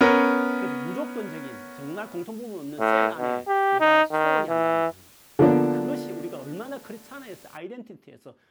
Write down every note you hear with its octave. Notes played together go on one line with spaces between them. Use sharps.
B3 C#4 A#4
A2
B2
G4
D#4
D#3
E3
D3 F3 A#3 B3 D4